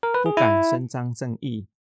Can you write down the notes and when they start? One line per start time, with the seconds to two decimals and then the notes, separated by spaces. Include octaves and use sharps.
0.03 A#4
0.14 B4
0.26 G#4
0.37 E4